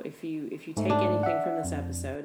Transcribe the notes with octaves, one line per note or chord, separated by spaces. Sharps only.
G#2 A3
D4
E5 F#5
F2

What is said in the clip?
if you if you take anything from this episode